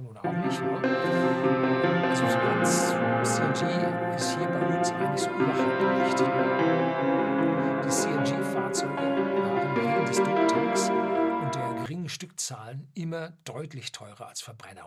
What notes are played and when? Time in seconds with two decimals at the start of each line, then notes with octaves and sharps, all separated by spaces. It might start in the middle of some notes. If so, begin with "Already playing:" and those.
0.24 F3
0.44 C3
0.64 C3
0.84 C4
1.04 F3
1.23 C3
1.44 C3
1.63 C4
1.84 F3
2.03 C4
2.22 A#2
2.42 G#3
2.62 F3
2.82 C4
3.02 A#2
3.22 G#3
3.42 C4
3.62 F3
3.82 F3
4.01 F4
4.21 C4
4.41 F3
4.61 F3
4.81 F4
5.00 G3
5.21 F4
5.40 C3
5.59 C4
5.80 G3
6.00 F4
6.19 C3
6.39 C4
6.59 E3
6.79 C4
6.99 C#3
7.18 G#3
7.38 E3
7.58 C4
7.78 C#3
7.98 G#3
8.18 C#4
8.38 G3
8.57 G3
8.77 F4
8.97 C#4
9.17 G3
9.36 G3
9.56 F4
9.76 A#3
9.96 G3
10.16 G3
10.36 E4
10.55 A#3
10.75 G3
10.95 G3
11.15 E4